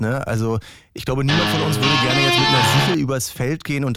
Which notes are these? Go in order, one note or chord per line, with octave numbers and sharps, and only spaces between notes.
G#2
D#3
F4
A4
C#2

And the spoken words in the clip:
Ne? Also ich glaube, niemand von uns würde gerne jetzt mit einer Sichel übers Feld gehen und